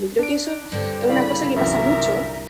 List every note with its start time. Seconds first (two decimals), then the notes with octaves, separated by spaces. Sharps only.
0.19 D4 D7
0.72 G2 D3 C4
1.09 C#3 E4 D5 F5 B5
1.56 C2 F#2 A#2 E3 A#4 E5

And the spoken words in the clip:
Yo creo que eso es una cosa que pasa mucho,